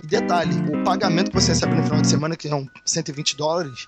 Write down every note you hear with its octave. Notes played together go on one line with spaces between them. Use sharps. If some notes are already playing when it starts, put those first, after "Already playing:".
G3 B3 D#4 G4
D3 F3 A3
G3 C4 D#4
G#3 C4 D#4
E2 B2 G3 A#3
B2 F#3 A#3 C#4 F#4
B2 F#3 A#3 C#4